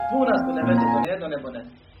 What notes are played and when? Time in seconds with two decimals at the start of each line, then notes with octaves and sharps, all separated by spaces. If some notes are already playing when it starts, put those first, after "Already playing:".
Already playing: F5 G#5
0.25 C4
0.61 A#2
0.78 A#5
0.88 G#5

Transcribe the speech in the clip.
Puna su nebese, to ne jedno nebo ne.